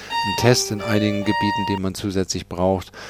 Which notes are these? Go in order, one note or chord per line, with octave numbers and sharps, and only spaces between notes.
A#5
G4
D5
A#5